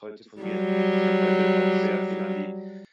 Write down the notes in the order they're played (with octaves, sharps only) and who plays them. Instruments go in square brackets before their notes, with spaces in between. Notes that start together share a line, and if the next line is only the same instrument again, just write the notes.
[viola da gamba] F#3 G3